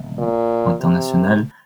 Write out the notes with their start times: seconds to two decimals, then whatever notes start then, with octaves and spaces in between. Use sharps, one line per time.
0.18 A#2
0.81 C3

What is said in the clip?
international,